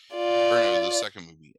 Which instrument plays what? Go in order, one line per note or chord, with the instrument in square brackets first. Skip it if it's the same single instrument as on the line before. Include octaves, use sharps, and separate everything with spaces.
[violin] F4 D5